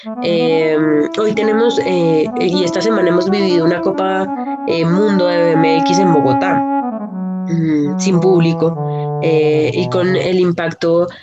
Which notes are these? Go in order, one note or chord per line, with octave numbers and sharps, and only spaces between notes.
A3
B3
G#3
B3
C#4
E4
E4
C#4
A3
B3
D4
E4
F#4
E4
D4
E4
E4
D4
C#4
B3
C#4
C#4
E4
E4
D4
C#4
B3
A3
G#3
F#3
F#3
E3
D3
D3
C#3
B2
B2
C#3